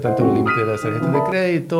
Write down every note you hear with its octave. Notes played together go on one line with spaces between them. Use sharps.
E4 C5 D#5 F#5
F#1 C#2 C3 C4 F#4
D#6 F6 B6 D#7
D#3
C3 E3 F3 C4 E4
A#4 D5 E5 A5 B5